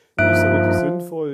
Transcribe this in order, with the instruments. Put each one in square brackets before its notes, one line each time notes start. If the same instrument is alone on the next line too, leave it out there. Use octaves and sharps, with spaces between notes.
[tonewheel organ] G2 A#3 D#4 [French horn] F3 [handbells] E5 F#6 D7